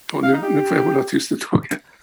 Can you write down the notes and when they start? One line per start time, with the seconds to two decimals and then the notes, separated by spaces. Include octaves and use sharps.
0.23 F5
0.33 D#4
0.43 G4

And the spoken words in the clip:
Och nu, nu får jag hålla tyst ett tag.